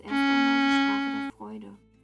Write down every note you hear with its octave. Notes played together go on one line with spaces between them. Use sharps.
C#4